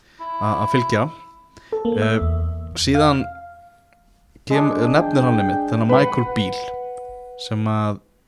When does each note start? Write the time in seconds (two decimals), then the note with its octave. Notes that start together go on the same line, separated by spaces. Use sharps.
0.20 E4
1.72 A4
1.85 A#3
2.02 E5
2.21 E2
2.95 F5
4.50 G#3 D4
5.00 G5
5.89 B4 F#5